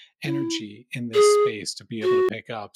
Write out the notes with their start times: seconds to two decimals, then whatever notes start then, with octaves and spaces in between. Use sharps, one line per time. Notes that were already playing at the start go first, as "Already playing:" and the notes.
0.25 E4
1.14 G#4
2.02 F#4